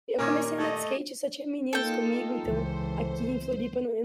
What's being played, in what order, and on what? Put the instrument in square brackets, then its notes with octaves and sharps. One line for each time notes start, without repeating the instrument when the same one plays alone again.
[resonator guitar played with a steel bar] A#2 D#3 G3 [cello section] A#3 [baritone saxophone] C#4 [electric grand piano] A#4 D6 G#6
[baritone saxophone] A3 [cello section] D#5 [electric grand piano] G#6
[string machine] A#3 D#4 F4 [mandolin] A4 G5
[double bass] C#2 E3 [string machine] C5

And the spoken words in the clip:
Eu comecei a andar de skate, só tinha meninos comigo, então aqui em Floripa eu